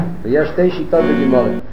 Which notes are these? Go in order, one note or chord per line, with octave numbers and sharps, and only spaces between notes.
F#3 A#3